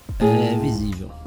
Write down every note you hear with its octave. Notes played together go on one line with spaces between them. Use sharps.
A2 G#4